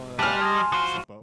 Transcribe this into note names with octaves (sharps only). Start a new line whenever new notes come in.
G3 B4 G#5 A5 C6 F6
G#4 D#5
F3 F4 F#4 C5